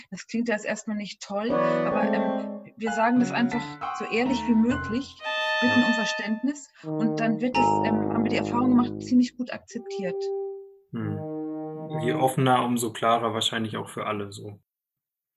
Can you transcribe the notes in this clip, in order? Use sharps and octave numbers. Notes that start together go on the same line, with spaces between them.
E3 F#3 B3 C#5 D5
G#3 A3 C4
F5 G#5 F#6
C#3 F#3
D3 A5 B6
F#5 G5 C6 C#6 D#6 E6
D#2 A3 A#5
F1 F#2 C6 F#6
D#5 A5
D#3
G#1 A4 G#5 A#5
G4
D#3
D#3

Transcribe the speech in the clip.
Das klingt ja jetzt erstmal nicht toll, aber ähm, wir sagen das einfach so ehrlich wie möglich, bitten ja. um Verständnis und dann wird es, ähm, haben wir die Erfahrung gemacht, ziemlich gut akzeptiert. Hm. Je offener, umso klarer wahrscheinlich auch für alle so.